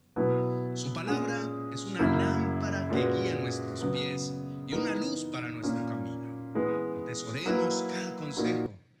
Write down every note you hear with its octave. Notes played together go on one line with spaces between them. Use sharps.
B2 F#3 B3 E4 B4
A#2 G#3 C#4 G#4
F#2 C#3 F#3 A#3 E4
A#2 G#3 C#4 F#4 B4
C#3 F#3 B3
E3 B3 D#4 A#4
A#2 A#3 C#4
E3 G#3 B3
F#3 A#3 E4 B4
A#2 A#3 D#4 F#4